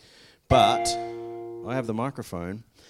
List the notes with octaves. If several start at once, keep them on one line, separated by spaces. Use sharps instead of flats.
A#2 F5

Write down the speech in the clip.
But I have the microphone,